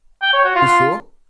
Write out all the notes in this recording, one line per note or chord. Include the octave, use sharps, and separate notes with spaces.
G5
C#5
F#4
F4